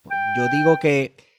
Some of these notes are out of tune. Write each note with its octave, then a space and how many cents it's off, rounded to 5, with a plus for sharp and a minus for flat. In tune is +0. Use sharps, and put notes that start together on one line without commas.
G5 +5